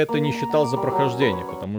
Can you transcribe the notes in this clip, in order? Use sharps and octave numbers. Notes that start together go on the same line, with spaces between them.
A#3
A#4
A#5
F#5
D6
G3
F#3
C#4
B4
C#5
C#5